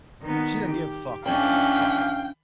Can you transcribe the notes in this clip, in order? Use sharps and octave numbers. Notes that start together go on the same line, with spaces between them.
D#3 B3
G4
E3 C#4 D4 F5 G5